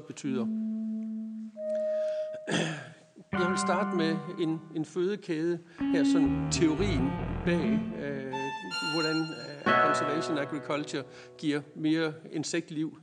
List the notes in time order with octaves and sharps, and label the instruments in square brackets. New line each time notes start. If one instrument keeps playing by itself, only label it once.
[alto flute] A3
D#5
[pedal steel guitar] G3 D5 F#5 C6 F6
[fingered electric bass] C#4
D#2
C3
G#1
F3
E1
F3
A3
[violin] A5
F6
[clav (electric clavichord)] B2 B3 D#5 [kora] F#4 C#5 E5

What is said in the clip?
betyder. Jeg vil starte med en, en fødekæde her, sådan teorien bag, øh, hvordan øh, conservation agriculture giver mere insektliv